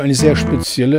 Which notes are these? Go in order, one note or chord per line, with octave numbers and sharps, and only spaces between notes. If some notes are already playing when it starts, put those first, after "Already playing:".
E2 A3
A3
E3